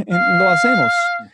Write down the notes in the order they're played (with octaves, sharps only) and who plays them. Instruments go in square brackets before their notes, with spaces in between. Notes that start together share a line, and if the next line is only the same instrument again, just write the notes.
[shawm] F5